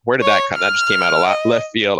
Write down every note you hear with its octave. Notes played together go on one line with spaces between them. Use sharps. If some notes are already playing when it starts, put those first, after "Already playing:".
C#5
F6
D#5